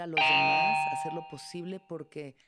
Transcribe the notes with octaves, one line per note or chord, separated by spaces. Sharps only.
G5 A#5